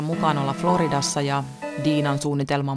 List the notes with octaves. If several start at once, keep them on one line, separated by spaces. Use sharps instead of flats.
E3 F3 G#3 E4 E6
A4 F#5 B5
D4 B4 D#5 A5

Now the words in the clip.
mukaan olla Floridassa ja Diinan suunnitelman